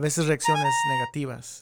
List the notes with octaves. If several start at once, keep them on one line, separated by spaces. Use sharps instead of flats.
A#5
G#5
A#5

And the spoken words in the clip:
veces reacciones negativas.